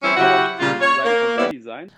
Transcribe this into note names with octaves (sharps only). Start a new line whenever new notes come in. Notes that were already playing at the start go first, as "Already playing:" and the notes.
E3 G3 C4 C#4 E4
C#3 F#3 E4 F#4 G4 F#5
A#2 C#3 G3 F4
C#5
A#3
G3 B3 C#4 E4 B4 D5